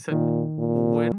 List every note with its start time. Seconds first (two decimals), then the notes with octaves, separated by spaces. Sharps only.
0.11 A#2 D#3
0.58 A#2